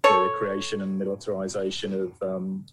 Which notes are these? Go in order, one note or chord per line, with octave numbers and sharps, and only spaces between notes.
A4 C#5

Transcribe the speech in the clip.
the creation and militarization of um,